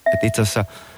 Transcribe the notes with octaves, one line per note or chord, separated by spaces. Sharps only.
E5